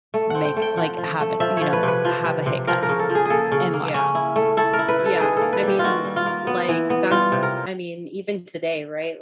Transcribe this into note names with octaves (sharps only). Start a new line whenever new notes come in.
A3
C4 F#5
G5
A3
G5
F3 F#5
F3
A3
F3 E5
F3 C#5
B4
C3 B4
F3
C3
C3
F3 A#4
A#4
C#3
A4
F3
G#4
A#3 G#4 A4
C#3
A#3
C#4
E4
A3
E4 A4
A#4
E4
B4
E4
A4
D#3 G#4
A#3 A4
B4
G3 G4
F4
D#3 F#4
G3
F4
A#3
B3
E3
B3
G3 F4
C3
A#4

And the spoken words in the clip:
make like haven't you know have a hiccup in life. Yeah yeah. I mean like that's i mean even today right?